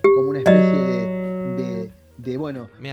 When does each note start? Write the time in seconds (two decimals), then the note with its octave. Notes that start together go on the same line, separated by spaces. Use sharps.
0.04 G4
0.46 F#3 D5 D#5